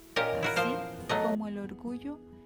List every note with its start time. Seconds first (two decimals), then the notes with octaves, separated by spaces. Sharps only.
0.16 A#2 C#4 G4 A#4 D#5
0.43 E4 F#4 A#4
0.56 F3 C5 F5
1.09 F#3 A3 D#5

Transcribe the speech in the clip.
así como el orgullo